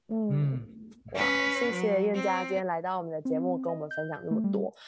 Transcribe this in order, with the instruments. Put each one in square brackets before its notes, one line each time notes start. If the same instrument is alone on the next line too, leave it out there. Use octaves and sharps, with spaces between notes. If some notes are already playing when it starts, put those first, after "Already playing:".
[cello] C#4 B4
F#3
C4
[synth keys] C4
D#5
G6
A3
G3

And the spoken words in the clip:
嗯，哇，谢谢燕佳今天来到我们的节目，跟我们分享那么多。